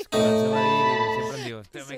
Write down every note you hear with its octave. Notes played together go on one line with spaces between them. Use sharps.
A2 D#4
A5 B5